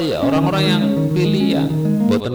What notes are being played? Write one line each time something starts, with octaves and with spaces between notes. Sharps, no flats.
C#4
D#3
D#3
G#3
C#4
D#3
D#3
G#3
C#4
D#3
D#3
G#3
A#3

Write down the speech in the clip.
ya? Orang-orang yang pilihan. Boten